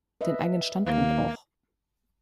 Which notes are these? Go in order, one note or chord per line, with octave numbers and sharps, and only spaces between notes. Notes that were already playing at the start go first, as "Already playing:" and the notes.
B4 D#5 E5
D#2 A#3 F5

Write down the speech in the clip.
den eigenen Standpunkt auch